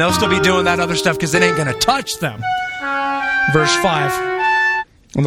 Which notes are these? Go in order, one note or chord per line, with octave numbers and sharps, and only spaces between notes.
F2 D#4 D6
G4 F6
A4
F#5
C#4
G5
F4
F#4
A5